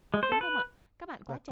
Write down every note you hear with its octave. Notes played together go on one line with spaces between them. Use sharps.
G#3
C5
A4
B4